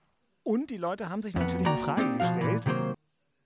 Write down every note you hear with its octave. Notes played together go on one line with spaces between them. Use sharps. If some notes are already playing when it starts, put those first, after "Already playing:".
F2 B3
A#3 F#4 D5 G5 A#5
A#3 C4 D4 D#4 G4
B2 F3 A3 F#4 F5
A#2 E3
C3 D#3 F#3 A#3 C5